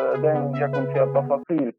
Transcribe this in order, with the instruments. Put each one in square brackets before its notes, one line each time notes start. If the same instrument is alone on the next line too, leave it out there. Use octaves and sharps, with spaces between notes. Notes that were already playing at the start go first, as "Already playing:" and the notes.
Already playing: [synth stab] B4
[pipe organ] C#3 [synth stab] G#4
[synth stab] B3
E5
B4
G#4
B3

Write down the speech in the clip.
دائما يكون في التفاصيل.